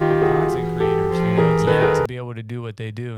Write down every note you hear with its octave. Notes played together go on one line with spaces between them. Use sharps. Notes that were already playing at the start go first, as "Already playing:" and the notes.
Already playing: D#3 F4 G4
G4
F#4 G#4
E3
G4 A4
F3
E3 G#4 A#4
D#3 A4 B4
G#4 A#4